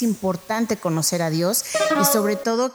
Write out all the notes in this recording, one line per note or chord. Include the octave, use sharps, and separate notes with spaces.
D#5
G4
D#5
D#4
C#4